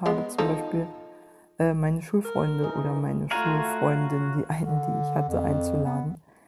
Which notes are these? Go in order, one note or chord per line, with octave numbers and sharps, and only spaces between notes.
G#3 B3
F3 D#4 A4
A#4
E3 D#4 G#4
A3 F4 F#4 C#5 F5 G#5 A#5
D3
F2
B3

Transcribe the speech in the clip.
habe, zum Beispiel äh, meine Schulfreunde oder meine Schulfreundin, die eine, die ich hatte, einzuladen,